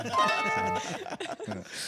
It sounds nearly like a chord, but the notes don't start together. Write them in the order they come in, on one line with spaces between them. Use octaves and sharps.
C6 D#5 A5 A4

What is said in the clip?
ja.